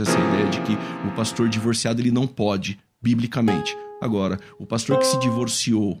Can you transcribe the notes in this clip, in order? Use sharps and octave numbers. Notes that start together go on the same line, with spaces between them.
C3 E3 F3 A#3 C#4 G#4
G#4
C4